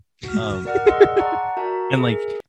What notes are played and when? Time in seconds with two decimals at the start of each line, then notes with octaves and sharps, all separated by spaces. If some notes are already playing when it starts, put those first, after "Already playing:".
0.24 F#4 F6
0.65 A#4 D5 F#5 F6
0.86 G#4 D#5 F#5 C6 E6 C#7
1.19 D5 F#5 A5 A#5 C#6
1.57 F#4 A#4 E5 A5 A#5
1.97 G#4 A#4 E5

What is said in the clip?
Um, and like